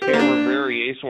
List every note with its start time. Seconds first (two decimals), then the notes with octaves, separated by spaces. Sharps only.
0.02 G4
0.08 C4
0.13 A#3
0.19 D4